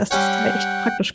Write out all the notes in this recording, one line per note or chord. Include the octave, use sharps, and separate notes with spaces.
G3 C#4 C#5 F#5 G5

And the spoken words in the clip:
ist das Teil echt praktisch.